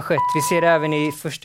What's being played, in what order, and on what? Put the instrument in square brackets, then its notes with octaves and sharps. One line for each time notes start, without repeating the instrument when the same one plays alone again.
[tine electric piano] B5